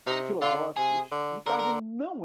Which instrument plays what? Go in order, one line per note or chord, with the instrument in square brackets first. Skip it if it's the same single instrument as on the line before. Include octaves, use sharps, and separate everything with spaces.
[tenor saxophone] C3 [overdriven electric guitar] D#4
[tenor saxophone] D3 [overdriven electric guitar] F4
[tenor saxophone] C3 [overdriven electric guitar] G#4
[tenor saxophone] D3
[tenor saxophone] D3 [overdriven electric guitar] A#4
[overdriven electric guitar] A#4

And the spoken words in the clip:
filosóficas. Ricardo não